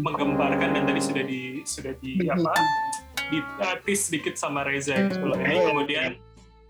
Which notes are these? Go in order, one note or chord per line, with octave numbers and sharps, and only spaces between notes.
D3 G3 G#3 A#3 C4 C#4
A5
C#4
G3
F#3
F#2
A4